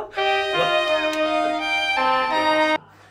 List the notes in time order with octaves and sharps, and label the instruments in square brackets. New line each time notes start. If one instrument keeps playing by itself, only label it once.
[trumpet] G4 [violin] D#5
[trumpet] F4
D#4
[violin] F5
G5
[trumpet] C4 [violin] A5
[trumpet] D#4 [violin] A#5